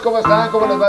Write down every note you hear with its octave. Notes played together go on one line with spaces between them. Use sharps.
E3 C6 E6
G#3 C4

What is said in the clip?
¿Cómo están? ¿Cómo les va?